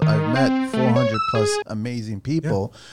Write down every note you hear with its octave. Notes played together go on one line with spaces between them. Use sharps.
D#3
C4
A3
C#5
E6
G#4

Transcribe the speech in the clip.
I've met 400 plus amazing people